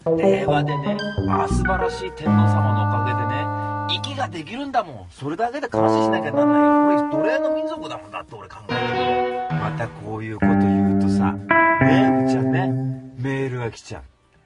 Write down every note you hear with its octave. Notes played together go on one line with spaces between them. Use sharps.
E3
G3
D3
B5
G#3
G6
G2
G4
B1
F#5
A#4
G#2 D4
A2
D4
D#4
A#2 B3 A#4
B3 F#4
D#2
G2
E4
C3